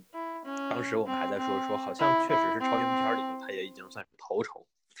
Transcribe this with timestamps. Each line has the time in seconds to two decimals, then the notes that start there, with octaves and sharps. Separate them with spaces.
0.14 E4
0.45 C#4
1.07 C4
1.37 C4
1.99 E4
2.30 E4
2.61 C4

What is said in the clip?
当时我们还在说说，好像确实是超英片里头，它也已经算是头筹，